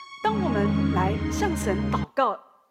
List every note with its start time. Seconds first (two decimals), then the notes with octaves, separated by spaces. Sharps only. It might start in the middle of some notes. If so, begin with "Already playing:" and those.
Already playing: C#6
0.21 F2 D#3 G#3 C#4
1.07 D#2 C#3 G#3 D#4 C6